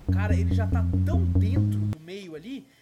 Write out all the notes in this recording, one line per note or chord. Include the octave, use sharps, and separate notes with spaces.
F#2
F2
F#2
F2
F#2
F2
F#2
G#2